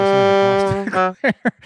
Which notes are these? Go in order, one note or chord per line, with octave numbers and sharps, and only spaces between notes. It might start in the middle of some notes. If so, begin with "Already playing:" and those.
Already playing: G3
F#3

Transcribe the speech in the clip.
It's not even Austin Eclair.